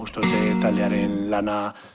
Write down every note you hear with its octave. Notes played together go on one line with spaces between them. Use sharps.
F#3 A#3